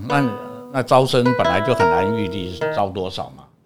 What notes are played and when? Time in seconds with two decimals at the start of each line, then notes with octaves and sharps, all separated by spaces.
0.10 B3
1.26 B4
1.44 E4
1.80 A#4
2.61 D#3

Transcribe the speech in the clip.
那那招生本来就很难预计招多少嘛，